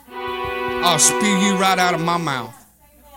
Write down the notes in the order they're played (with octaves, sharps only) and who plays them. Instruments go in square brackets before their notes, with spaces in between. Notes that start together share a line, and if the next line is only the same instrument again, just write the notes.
[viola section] B3 F#4 G4 B4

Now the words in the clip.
I'll spew you right out of my mouth.